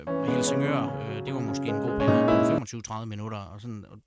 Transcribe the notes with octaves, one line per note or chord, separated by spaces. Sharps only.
E3 C#4
G#3 B3
C#3 C#4
C#3
C#3
F#3
C#3
C#3
G#3
G#3
C#4
A#2 D#4
G#3 E4